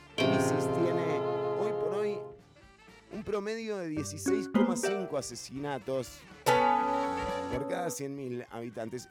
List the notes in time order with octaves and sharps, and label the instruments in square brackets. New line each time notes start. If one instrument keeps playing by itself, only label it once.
[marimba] A2 E3 C#4 [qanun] C3 G5 [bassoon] G#3 [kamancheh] F4 A4
[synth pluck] G2
C#4 F#4
G#3 A#3 B3 B4 C5
G4 A#4 D5 E5 F#5
[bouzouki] B3 C#4 A4 B4